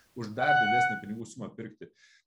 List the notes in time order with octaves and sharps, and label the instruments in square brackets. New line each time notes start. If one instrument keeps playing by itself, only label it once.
[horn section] F#5